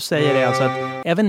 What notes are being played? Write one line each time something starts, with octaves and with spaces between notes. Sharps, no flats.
C3 G4